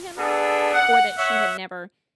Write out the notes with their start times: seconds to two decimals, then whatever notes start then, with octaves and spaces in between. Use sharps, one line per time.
0.18 B3 D4 G#4 A4
0.74 F#5
1.18 C#5 E5 F#5